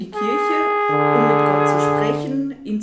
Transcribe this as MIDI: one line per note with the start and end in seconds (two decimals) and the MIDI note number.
0.15 2.20 68
0.91 2.57 50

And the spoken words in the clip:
die Kirche, um mit Gott zu sprechen, ihn